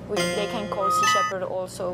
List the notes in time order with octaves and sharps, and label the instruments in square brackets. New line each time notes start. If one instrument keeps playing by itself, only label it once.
[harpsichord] F3 F5
[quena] D#6
[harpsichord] A5 B5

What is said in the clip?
We, they can call Sea Shepherd also.